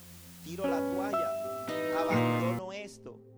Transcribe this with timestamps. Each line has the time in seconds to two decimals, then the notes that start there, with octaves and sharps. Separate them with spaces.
0.64 C#4 B4
1.13 E5 E6
1.69 E3 D#4
2.10 A#2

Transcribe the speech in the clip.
tiro la toalla, abandono esto.